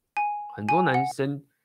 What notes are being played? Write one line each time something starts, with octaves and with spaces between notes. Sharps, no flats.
G#5
G#5
F#5